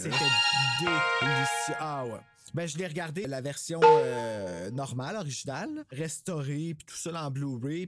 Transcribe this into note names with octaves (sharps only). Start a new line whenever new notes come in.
G#5 A#5 F6
A#4 C5 D#5 F5
F5 G#5
A#4 A5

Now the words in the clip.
c'était délicieux. Ah ouais. Ben, je l'ai regardé la version euh, normale, originale, restaurée, puis tout ça en Blu-ray,